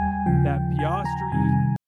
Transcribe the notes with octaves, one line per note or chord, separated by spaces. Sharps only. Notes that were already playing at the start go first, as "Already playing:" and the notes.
Already playing: D#2 G3 G5 G#5
D#2 C#3 F3 G5
G#5
A#5
F2 C3 D#3 G3 G#5